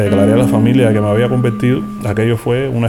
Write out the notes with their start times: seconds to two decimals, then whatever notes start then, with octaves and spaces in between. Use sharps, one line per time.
0.06 G#3 C#4
0.95 D6